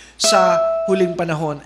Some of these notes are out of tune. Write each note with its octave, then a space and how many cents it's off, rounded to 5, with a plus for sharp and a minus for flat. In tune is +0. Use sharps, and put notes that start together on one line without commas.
E5 -5